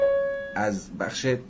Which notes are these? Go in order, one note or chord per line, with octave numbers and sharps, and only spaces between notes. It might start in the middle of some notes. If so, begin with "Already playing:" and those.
Already playing: C#5